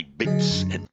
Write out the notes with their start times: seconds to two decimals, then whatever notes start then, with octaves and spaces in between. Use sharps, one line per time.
0.24 D3 F#3 G#4 D#5
0.51 F#2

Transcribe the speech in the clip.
bits and